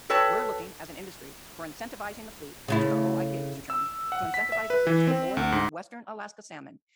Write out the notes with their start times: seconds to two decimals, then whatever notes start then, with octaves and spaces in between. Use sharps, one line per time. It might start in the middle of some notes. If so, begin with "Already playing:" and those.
0.09 F#4 A4 B4 C#5 G5 A5
2.68 C#3 A3 E4
3.70 E6
4.12 F#5
4.34 B6
4.52 E5
4.70 B4
4.87 E3
5.07 C4
5.37 D2
5.52 G#2